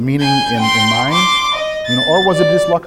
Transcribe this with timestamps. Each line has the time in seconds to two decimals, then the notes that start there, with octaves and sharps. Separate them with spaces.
0.20 G#5 G6
0.56 G5 C6
1.09 C6 D6
1.54 D#5
1.87 A6
2.32 D5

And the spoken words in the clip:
meaning in, in mind? You know, or was it just luck